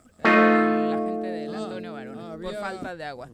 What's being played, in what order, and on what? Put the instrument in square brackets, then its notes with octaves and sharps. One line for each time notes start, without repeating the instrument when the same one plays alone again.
[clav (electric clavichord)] A3 D#4 F4 D#5